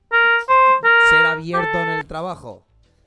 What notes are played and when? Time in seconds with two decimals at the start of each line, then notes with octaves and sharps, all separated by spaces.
0.13 A#4
0.49 C5
0.85 A#4
1.54 G4
1.58 A4